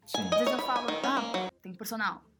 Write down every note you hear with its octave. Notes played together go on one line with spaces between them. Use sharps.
G#5
D#5
C#5
B5
G#5
D#3
C#4
A#3
F#3